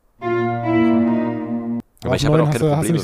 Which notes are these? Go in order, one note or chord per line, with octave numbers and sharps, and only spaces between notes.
A#2 F4
E4
D#4